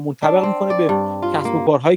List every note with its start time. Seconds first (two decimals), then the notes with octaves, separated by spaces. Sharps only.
0.23 D4
0.43 C4
0.70 D5
0.89 G2
1.22 F4
1.45 A#3